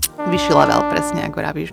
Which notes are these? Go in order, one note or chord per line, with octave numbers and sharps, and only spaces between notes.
D4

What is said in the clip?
vyšší level, presne ako vravíš.